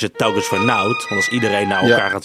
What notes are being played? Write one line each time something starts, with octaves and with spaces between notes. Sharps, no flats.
A#4
D#6
B6
G#5
G6